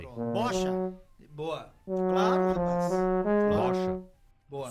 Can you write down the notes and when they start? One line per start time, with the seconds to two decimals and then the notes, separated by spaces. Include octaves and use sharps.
0.17 A#2
0.50 F#3
1.88 F#3
2.56 F3
2.90 F#3
3.25 G#3
3.59 F#3